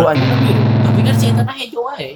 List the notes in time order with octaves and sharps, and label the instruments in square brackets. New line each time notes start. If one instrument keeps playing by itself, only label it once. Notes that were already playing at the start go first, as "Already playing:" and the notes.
[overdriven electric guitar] A2 C3